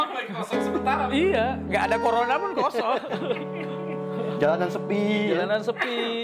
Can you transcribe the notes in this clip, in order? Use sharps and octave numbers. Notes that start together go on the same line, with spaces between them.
E2 G#3 B3 C#4 A4
A#4
D3 F#3